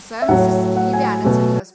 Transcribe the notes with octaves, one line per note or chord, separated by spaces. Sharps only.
E5
A2 F#3 A3 F#5
F#5
G#5
B2 F#3 A3 G#5